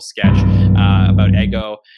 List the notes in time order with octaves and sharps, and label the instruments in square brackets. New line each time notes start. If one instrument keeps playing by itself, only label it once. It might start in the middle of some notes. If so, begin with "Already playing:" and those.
[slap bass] B1 G2 G3